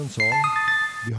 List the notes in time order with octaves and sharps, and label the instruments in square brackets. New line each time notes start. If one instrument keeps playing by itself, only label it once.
[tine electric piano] C7
A5
D#6
A6
A6